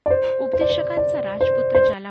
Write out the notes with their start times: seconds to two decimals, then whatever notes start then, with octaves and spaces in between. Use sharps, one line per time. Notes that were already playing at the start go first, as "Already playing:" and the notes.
0.06 D5
0.10 C5
0.53 C5
0.61 D5
0.70 C5
0.97 D5
1.41 C5
1.75 C5